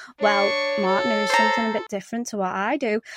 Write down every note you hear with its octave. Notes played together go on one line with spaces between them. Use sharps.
D4 C#5 C#6
A4
C5 A#5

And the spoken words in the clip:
well, Mart knows something a bit different to what I do.